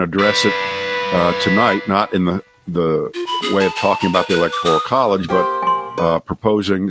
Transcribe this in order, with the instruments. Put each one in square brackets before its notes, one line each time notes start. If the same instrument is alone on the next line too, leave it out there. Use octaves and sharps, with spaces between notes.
[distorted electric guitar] B4 D5
[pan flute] F4
B5
G#4
A5
A5
A#5
B4
B4
D6
D#6
[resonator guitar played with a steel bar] A#3 G4 C5
[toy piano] G#5 C6
[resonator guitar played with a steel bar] B4